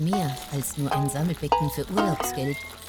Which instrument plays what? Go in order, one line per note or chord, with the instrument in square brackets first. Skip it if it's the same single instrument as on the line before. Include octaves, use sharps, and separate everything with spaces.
[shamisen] F#4
G#3 G5 G#5
B4 G#5 A#5
D#4 F4 G4
B3 F#4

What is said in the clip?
mehr als nur ein Sammelbecken für Urlaubsgeld.